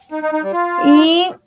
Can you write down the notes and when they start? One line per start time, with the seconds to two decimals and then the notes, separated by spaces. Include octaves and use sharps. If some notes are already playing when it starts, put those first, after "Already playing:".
0.12 D#4
0.22 D#4
0.32 D#4
0.43 G3
0.53 F4